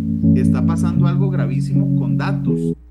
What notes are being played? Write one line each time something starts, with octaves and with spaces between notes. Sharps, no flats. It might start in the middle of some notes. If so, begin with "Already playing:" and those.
Already playing: F#2 E3 A3 C#4
F#2 E3 A3 C#4
C#3 F#3 C#4
C#3 F#3 C#4
E3 B3 E4 G#4